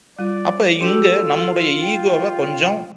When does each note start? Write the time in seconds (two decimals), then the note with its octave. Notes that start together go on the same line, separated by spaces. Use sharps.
0.19 G3 F4 D5
0.81 D4 F#4 G4 A4 C6
1.11 F4
1.82 G5